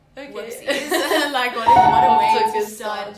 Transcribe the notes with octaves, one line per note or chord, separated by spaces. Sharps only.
A#5
F#5
A5